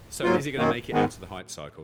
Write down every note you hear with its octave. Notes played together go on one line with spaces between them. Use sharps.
G#2 F#3 A#3 F4
F#2 D#3 A#3
G#2 D#3 G#3 B3